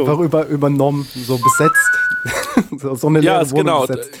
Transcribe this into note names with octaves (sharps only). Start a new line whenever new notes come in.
C6
F6
E6
G#6
F#6